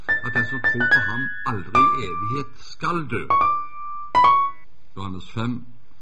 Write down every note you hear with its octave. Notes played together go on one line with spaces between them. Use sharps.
A6
A6
A6
F#6
G#6
D6
C#6
D6
B5
C#6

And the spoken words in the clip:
at den som tror på ham, aldri i evighet skal dø. Johannes 5